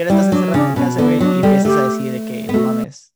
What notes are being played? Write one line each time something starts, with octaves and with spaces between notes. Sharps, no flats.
G3 E4
F#3 D4
C#3 D4
B2 C#4
D3 B3
F#3 D4
G3 A4
A3 G4
B3
A3 F#4